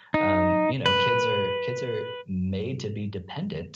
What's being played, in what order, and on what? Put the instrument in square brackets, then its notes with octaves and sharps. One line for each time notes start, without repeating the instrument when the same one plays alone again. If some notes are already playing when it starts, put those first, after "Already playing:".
[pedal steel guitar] D#4
B4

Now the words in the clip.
um, you know, kids are kids are made to be dependent.